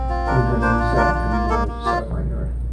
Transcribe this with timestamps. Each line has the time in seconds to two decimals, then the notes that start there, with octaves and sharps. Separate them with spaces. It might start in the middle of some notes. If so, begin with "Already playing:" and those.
Already playing: C4
0.09 F4
0.27 D4 A#4
0.44 A#3
0.62 D4 C5
0.79 F4
0.97 D4 A#4
1.14 F4
1.32 A#3 A#4
1.50 A#3 A4
1.68 A#3
1.85 F4 G4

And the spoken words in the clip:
we're gonna use that anymore as a satellite yard.